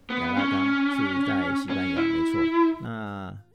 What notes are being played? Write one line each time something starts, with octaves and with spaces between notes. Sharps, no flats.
B3
C#4
C#4
E4